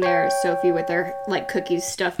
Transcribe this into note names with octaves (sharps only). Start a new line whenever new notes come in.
C#5 G5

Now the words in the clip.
there, Sophie, with her like cookies stuffed